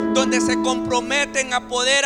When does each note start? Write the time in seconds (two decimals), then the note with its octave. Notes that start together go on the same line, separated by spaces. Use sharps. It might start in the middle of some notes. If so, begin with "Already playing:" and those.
Already playing: A2 G#3 C#4 E4
0.24 E4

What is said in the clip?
donde se comprometen a poder